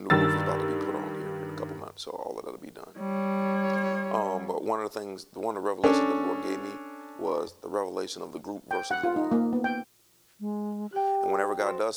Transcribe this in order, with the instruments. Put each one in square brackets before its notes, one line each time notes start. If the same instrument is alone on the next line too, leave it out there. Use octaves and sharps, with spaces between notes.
[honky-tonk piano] G2 D#3 E6 A6
[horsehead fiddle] G3 C#5
[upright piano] C#4 D4 A4
[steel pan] G5
F#5
F4
D#4
A#3
B3
G5
[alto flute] G#3
[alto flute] G4 [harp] G5 F#6
[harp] F#4 A4 C5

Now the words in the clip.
new roof is about to be put on here in a couple months, so all of that'll be done. Um, but one of the things, the one of the revelations that the Lord gave me was the revelation of the group versus the one. And whenever God does